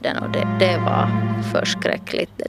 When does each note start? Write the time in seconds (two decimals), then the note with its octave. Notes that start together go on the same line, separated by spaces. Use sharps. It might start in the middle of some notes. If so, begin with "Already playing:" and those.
0.13 A2 F#3 G#3 F4 G4